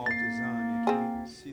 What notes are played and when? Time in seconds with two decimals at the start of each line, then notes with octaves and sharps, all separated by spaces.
0.06 A#3 A6 C7
0.87 C4 G#4